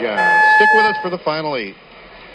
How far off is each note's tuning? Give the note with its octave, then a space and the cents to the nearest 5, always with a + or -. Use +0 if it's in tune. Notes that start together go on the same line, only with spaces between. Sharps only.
A5 -40